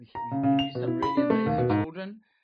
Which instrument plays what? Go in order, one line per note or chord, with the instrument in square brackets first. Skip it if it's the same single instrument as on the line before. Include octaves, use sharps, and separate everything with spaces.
[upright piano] A#5
C#3
C#3
F7
B2
E4
B5
D4
A3
D#2
B2
G#2